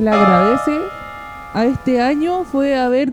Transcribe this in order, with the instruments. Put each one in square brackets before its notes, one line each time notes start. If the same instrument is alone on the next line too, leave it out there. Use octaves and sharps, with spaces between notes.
[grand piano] D5 D#5 F5 G#5 E6